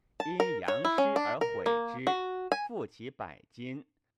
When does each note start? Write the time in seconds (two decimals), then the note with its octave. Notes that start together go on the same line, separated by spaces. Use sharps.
0.20 A5
0.40 A#4
0.68 C#5
0.85 E4
0.98 C#4
1.16 D4
1.41 A#4
1.66 A#3
2.07 F#4
2.52 G#5